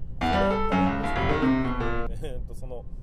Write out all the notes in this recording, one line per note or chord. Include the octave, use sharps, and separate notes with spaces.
E2
G3
A4
F#2
C#2
D#2
F1
D#3
C3
B2
A#2